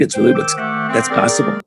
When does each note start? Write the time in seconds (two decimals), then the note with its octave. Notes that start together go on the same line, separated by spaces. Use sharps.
0.14 C5 G5
0.35 D#3 D6 E6
0.57 D#3 A3 G4 E5 F#5
0.89 C4
1.10 G#4 A#4 D5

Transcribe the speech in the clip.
that's really what's that's possible?